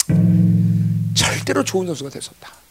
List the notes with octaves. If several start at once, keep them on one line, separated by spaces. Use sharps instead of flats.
A2 D#3 F3